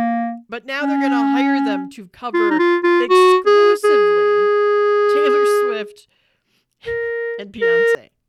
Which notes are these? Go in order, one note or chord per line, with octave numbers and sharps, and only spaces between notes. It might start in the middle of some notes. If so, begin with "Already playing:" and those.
Already playing: A#3
C#4
F4
D#4
F4
F4
F#4
G#4
G#4
A#4
A#4